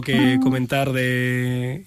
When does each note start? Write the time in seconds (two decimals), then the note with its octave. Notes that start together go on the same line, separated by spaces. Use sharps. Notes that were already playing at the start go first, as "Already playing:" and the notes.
0.13 A#3
0.19 D4
0.24 C4